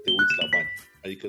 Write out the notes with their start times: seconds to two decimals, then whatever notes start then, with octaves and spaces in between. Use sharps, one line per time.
0.08 G7
0.19 F#6
0.30 E7
0.41 F#7
0.53 B6